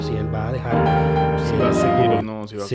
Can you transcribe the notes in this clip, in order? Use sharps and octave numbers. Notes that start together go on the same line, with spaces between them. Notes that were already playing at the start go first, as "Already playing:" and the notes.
Already playing: D#2 D#3 G#3 G#4
F1 D#2 D#3 A#3 F5
G5
G5
G1 G2 F3 D#5
D#5
F5
D#5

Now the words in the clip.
si él va a dejar Si eh, va a su seguir o no, si va Sí.